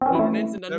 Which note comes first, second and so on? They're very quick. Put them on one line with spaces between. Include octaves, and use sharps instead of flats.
C4 C#4 E3 E4 A3